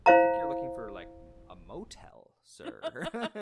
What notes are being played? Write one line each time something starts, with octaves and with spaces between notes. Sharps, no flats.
E4 C5 F5 A#5